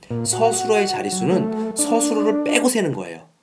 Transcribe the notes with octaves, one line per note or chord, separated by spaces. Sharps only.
A#2
F#4
F#3
A3
D4